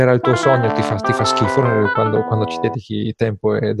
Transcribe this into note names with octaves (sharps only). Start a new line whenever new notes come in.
E3 E4
F4
E4
C4
D3 A3
C3 G4
G4
A4
B4
C5
B4
A4
D4
B3
E2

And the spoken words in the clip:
era il tuo sogno ti fa, ti fa schifo quando, quando, ci dedichi tempo ed